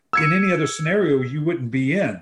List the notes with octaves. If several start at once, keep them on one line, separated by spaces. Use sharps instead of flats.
E6 G#6 C#7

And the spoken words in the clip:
in any other scenario you wouldn't be in.